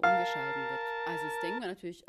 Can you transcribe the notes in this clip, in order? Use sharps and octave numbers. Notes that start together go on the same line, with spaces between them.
A#4 F5 A5